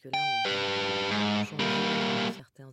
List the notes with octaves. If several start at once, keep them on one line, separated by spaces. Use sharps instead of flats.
G5
G4 B4
G#2
G3 A#3